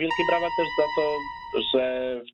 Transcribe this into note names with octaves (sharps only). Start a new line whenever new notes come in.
A#5 B5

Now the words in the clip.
Wielkie brawa też za to, że